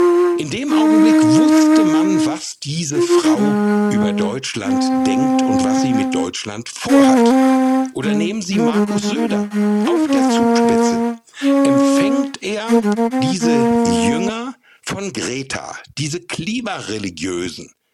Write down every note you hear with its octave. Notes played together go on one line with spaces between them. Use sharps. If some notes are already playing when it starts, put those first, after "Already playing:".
Already playing: F4
D#4
F4
F4
D#4
G#3
C4
C#4
C4
A#3
C4
G#3
G#3
A#3
G#3
G#3
G#3
A#3
G#3
G#3
F4
D#4
C#4
C4
A#3
C#4
A#3
G#3
A#3
C4
A#3